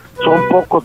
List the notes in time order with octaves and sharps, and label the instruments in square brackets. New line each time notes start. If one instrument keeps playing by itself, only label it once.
[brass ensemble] C2 B2 B4